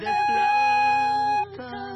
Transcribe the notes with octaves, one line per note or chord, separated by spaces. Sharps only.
G#5